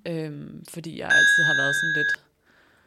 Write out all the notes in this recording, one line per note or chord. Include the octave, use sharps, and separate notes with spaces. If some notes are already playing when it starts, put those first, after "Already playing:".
G6 G#6